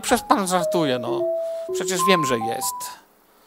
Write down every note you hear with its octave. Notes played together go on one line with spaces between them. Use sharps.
G#5
D#5
F4
E5
F#4
C6
G5
B5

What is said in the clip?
przecież pan żartuje, no. Przecież wiem, że jest.